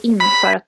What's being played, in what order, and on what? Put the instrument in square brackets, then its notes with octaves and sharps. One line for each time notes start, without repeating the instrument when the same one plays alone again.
[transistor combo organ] B5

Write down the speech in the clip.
in för att